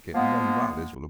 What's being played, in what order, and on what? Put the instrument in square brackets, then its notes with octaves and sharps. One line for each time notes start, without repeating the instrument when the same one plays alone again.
[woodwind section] F3 G#3 A#3 B3